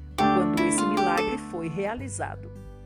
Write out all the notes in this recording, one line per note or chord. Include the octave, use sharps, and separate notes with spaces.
D3 A3 D4 G4
E4
F4
G4
A4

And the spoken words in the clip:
quando esse milagre foi realizado.